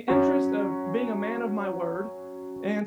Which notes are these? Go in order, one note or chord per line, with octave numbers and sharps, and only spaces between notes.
F#3 C#4 F#4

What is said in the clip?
interest of being a man of my word, and